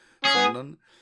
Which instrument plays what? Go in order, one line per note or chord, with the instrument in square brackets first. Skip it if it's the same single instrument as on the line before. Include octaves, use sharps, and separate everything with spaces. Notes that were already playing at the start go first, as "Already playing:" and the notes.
[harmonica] C#4 [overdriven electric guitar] G#4
[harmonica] B3